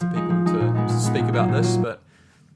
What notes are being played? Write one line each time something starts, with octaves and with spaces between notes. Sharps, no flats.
F3
G#3 D#4
F3
G#3 D#4
A#2
G#3 B3 D#4
A#2
G#3 B3 D#4
A#2
A#3
F#3
A#2
F#3 A#3